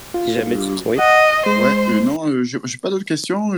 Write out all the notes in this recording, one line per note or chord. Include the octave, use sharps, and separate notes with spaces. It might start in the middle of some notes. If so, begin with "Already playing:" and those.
F4
D#5 F#5
G#3 C5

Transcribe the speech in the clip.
si jamais, oui. Ouais, non, j'ai pas d'autres questions.